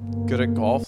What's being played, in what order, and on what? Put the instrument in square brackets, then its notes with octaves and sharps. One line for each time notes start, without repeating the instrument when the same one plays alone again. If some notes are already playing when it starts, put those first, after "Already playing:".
Already playing: [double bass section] G1 G2 A#3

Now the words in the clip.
good at golf.